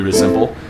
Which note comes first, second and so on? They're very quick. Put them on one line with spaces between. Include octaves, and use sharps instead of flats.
A4 E4 C4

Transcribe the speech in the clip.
really simple.